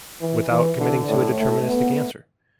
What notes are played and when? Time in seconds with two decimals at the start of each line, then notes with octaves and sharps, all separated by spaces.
0.21 E3
0.50 E3
0.79 D3
1.09 A2
1.38 A3
1.68 B3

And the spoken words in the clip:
without committing to a deterministic answer.